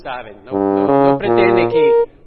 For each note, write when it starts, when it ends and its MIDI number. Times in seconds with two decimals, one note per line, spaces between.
0.52 0.86 43
0.88 1.12 49
1.26 1.66 46
1.72 2.02 70